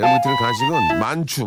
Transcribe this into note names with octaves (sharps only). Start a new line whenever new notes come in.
F5 G#5 A5
B5
A#5
A5
E4